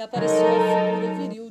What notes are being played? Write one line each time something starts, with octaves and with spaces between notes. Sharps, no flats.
F#3 G#3 C#4 D#4 A4 A#4